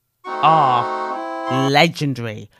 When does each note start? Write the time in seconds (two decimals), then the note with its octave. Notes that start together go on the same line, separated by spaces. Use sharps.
0.24 A3 C4 D#4 F#4 C#6
0.46 C6
1.10 C4 E4
1.46 C6
1.53 C#6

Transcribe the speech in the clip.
are legendary.